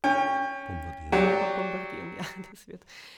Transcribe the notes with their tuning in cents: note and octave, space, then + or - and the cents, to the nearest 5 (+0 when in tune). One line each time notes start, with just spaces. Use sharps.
C#4 +0 G5 +30
F#3 +0 G4 +0 D5 -10